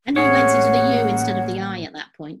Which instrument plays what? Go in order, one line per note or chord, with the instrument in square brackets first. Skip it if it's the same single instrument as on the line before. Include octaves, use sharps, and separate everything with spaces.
[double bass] A1 A#3 [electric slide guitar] C#4 G#4 C#5 [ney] F#5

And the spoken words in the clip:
And you went into the you instead of the I at that point.